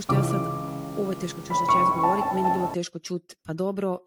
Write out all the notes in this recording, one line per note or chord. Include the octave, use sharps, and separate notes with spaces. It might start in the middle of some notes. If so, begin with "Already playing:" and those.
C#2 C#3 E3 G#3 D6
B5
C#6
C#6
A5
A5
A5